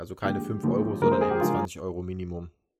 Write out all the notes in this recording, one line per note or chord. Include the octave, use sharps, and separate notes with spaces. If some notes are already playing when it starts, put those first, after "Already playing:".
D#2 D3 F3 G#3 G4
D#2 D3 F3 G#3
D#2 D3 F3 G#3 A#4
C5
G#4
G4
D3 F3 G#3 F4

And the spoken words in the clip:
Also keine 5 Euro, sondern eben 20 Euro Minimum.